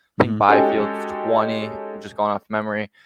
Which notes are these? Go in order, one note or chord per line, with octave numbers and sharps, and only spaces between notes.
G#3 C#4 D#4 F#4 G4 A4